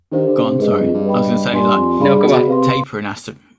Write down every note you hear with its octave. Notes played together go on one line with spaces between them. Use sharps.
D#3 D4 G4 C5 F5
D3
D3
C3
G#2 G#4 B4 D#5
G2
F2
G2
B4 D#5 G5 B5
G2 G4 D5 G#5 C6
F2
G2 G#4 D5 F5 B5
B2
C3 B4 F5 C6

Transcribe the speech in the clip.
go on, sorry. I was going to say like no, go on. tapering has to